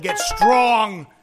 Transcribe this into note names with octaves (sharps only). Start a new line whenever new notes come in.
G#4
F5
A4
G#5
A4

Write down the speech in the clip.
get strong